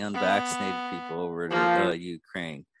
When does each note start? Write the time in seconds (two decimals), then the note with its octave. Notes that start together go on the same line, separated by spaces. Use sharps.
0.14 B3
1.51 F3 A#3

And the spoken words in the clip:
unvaccinated people over to uh, Ukraine.